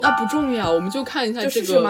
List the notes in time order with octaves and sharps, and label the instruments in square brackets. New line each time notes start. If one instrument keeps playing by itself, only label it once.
[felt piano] G5 A5 D6 F6 F#6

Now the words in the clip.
那不重要，我们就看一下这个。